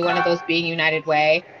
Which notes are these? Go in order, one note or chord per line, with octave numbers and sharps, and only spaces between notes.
F#5 G5 A5 C#6 E6